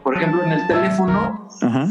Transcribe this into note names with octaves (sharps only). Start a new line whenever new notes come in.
F3 F#3 A5
A2 C3 G3 E5 E6 G#6
B1 F2 D#3 A#4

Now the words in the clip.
Por ejemplo, en el teléfono